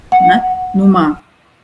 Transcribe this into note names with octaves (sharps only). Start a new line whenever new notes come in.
F#5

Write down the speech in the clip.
né, numa